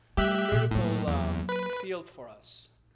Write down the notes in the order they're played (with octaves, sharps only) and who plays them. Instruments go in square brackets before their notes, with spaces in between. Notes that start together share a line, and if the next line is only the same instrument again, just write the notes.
[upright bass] G3 A3 [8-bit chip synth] G4 E5 F#6
[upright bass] A#2
[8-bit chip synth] A2 [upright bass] F#3 A#3
[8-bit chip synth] E2
B4